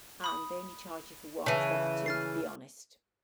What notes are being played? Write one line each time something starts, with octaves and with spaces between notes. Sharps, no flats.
B5 D#6
C#3 E3 E5 A5
F6 A6 C7